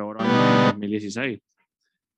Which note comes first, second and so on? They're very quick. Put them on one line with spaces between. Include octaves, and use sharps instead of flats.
G3 B3 B2 D#4 D3